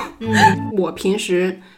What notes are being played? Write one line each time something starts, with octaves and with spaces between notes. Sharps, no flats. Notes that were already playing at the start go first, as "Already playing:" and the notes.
G#2 E3 A3 A5
A3 C#4